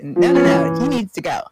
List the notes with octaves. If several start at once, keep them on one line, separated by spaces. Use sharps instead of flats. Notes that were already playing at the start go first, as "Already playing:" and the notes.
F3
C#4
E3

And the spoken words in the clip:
And no, no, no, he needs to go.